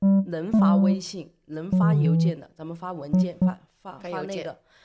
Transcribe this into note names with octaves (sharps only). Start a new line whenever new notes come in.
G3
A3
G3
F#3
E3
D3
E3
F#3
F#3